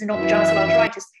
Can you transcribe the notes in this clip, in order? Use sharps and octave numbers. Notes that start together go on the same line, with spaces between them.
F#2 E3 E5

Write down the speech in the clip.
and not for cell arteritis,